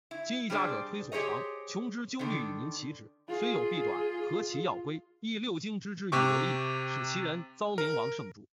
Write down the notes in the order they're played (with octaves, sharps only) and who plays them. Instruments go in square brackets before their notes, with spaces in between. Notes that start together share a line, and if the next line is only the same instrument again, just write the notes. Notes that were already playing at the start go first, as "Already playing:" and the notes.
[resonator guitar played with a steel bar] E4
G3 D4 G#4 C5 D5
G4 G#4 C5 C#5 D#5
D3 D#3
[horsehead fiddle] F4 [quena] G#4
[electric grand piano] C3 G4 C#6 D6
A#4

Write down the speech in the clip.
今一家者推所长，穷之纠虑以明其旨，虽有弊短，何其要归？亦六经之之与流意，使其人遭明王圣主。